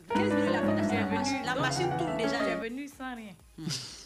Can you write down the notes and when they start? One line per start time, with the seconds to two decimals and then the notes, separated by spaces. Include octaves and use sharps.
0.10 A#4
0.15 G#2 B4
0.31 D4 B4
0.47 F3 C5
0.58 C#5
0.63 G#2
0.68 D#5
0.79 G2 E5
0.90 F#5
0.95 C#4
1.00 F#5
1.11 C#4 A5
1.22 G#5
1.28 C#4 G5
1.44 E2
1.59 C#3
1.70 F5
1.75 E2 F#5
1.84 G5
1.91 E2 F#5
2.00 F5
2.07 A3 E5
2.24 C#4
2.40 C#4 D#5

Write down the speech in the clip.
15 millions, il a fini d'acheter Tu la venu- machine. La donc, machine tourne déjà. Tu es hein. venu sans rien.